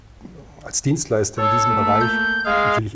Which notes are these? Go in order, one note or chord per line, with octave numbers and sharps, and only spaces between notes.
A4 C#5
A3 A#3
G6
G#3 G#4 F5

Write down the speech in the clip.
als Dienstleister in diesem Bereich natürlich